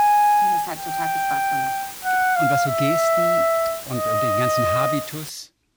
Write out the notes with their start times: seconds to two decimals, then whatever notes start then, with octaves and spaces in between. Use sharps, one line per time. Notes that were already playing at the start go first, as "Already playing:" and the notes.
Already playing: G#5
0.79 G5
2.05 F#5
2.36 F5
2.67 E5
3.93 D#5